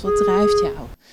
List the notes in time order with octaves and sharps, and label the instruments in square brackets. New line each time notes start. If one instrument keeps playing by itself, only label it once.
[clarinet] G#4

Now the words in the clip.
Wat drijft jou